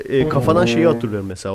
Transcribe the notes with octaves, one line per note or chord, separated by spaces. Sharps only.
D#3
B2
G#2
A#2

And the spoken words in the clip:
e, kafadan şeyi hatırlıyorum mesela.